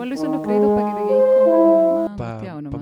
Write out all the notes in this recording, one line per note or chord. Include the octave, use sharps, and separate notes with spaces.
D#3
G#3
C5
E4